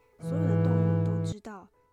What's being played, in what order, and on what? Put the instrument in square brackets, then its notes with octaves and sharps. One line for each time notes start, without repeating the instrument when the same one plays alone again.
[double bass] G#2 E3